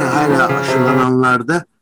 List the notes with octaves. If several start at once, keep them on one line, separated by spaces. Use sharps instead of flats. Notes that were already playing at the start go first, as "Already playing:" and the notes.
Already playing: C#3 F3
D#3
F3
C#3
C3
C#3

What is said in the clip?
Hala aşılananlarda